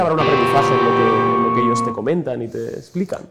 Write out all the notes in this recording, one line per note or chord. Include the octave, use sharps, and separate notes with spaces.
A#2 E3 B3 C4 G4 C#6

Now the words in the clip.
habrá un aprendizaje en lo, que, en lo que ellos te comentan y te explican.